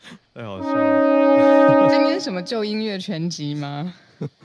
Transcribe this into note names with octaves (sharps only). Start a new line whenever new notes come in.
C#4 D#4